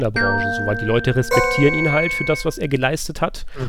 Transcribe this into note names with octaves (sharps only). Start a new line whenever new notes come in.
A#3 G6
B4 C5 F#5 C#7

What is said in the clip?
der Branche, so weil die Leute respektieren ihn halt für das, was er geleistet hat.